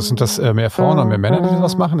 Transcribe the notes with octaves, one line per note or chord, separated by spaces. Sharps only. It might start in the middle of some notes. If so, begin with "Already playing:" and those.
Already playing: G#3
F#3
F#3
F3
F#3